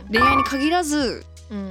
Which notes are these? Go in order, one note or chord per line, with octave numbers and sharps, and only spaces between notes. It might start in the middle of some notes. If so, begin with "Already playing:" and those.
A6
D6
D7
D6
C#6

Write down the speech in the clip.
恋愛に限らずうん。